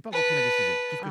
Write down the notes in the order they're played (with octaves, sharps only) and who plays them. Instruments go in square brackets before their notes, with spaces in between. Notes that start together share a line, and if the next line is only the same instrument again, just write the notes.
[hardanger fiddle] B4 A5